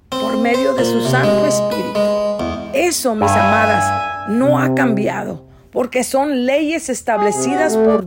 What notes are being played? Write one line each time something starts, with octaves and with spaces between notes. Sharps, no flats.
C4
C5
A#2
C3
G#3
B4
G#3
E2
G2 E5 G#5
C3
G#4
C3
F#4
A3
D5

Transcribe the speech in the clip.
por medio de su Santo Espíritu. Eso, mis amadas, no ha cambiado, porque son leyes establecidas por